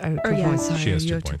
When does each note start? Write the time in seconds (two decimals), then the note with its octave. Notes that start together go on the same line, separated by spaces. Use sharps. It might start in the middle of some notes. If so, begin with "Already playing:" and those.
0.17 E5
0.32 E5
0.44 E4
0.58 D4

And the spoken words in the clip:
I have or two oh, yeah, points. sorry, She has you two have two points.